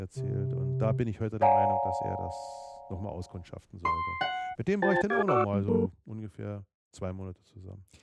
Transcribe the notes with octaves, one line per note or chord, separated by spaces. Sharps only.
C3
C#5 D5 F5 F#5 G#5 A#5
C6
F#5
F4 C5 G5 A5 A6
G4 F5 D6 G#6
F#4 D5 F#5 C#6 D6 E6
G3
F#3 A#3 A4 A#4